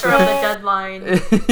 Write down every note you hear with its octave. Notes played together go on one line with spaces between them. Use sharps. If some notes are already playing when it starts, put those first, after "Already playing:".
C#4